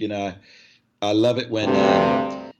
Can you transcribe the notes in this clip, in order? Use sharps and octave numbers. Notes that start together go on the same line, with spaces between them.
D2 G2 C3